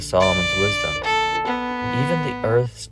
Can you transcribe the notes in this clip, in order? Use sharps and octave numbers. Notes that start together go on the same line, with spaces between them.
D5
A4
B3